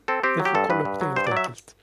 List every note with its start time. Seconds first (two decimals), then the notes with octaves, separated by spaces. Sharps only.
0.08 C4 A4
0.24 C4 G4
0.40 F#3
0.45 G4
0.55 G2 A4
0.70 G2 B4
0.85 G2
1.01 F#3
1.16 G2 C5
1.27 D5
1.31 F#3
1.37 E5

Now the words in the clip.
vi, får kolla upp det helt enkelt.